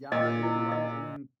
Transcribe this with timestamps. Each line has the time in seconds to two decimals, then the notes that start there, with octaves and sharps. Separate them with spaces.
0.12 A#2 D#5
0.43 E4
0.72 D#5